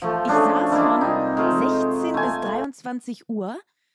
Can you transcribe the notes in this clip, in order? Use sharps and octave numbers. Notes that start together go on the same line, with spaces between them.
F3 A3
A3 C#4 D4 G#4
G#3 A#3 D4 E4
C3 G3 D#4
G#3 A3 F4 C5
A3 G#5